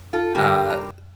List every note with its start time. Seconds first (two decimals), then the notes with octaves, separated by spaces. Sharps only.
0.13 F4 A4
0.35 D3 G3 A#3 G4 A#4
0.70 A#5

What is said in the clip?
uh,